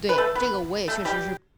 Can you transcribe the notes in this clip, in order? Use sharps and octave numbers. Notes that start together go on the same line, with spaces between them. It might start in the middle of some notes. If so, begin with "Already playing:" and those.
B4
A3 A4
B3 B4
A3 A4
G3 G4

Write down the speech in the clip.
对这个我也确实是